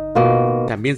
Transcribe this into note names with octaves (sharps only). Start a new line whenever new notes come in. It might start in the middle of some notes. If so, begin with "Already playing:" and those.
Already playing: D#4
B2 A#3 F4